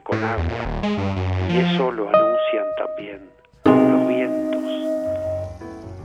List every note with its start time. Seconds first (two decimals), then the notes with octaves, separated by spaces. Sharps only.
0.12 A2
0.37 E2
0.49 A#2
0.65 D#1
0.83 G#3
0.97 G2
1.16 F#2
1.49 F3
2.14 D#5
3.66 B1 C3 C4 D#4 G#4 D#5